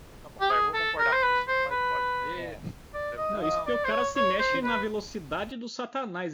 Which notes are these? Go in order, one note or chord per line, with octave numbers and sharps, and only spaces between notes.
G4
G#4
A4
A#4
C5
B4
C5
B4
D5
D#5
D#5
D5
C5
C#5
C#5
C5
B4